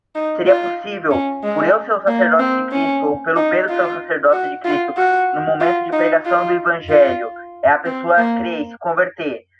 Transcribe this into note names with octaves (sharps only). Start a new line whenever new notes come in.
D#4
F4
C#4
G#3
A#3
C4
C#4
D#4
F4
F#4
F4
F#4
F4
D#4
F4
F4
C4
A#3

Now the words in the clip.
seria possível, por eu ser o sacerdócio de Cristo, ou pelo Pedro ser o sacerdócio de Cristo, no momento de pregação do evangelho, é a pessoa crer se converter,